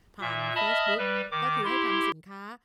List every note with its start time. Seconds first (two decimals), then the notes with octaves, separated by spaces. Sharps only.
0.21 A#2 E5
0.56 D#5 E5 A5 B5 D#6 F6
0.98 G3 B4
1.31 D#3 D6
1.65 E4 G4 C6